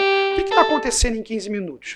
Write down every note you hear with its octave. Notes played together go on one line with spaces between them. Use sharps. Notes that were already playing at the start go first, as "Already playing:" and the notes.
Already playing: G4
A4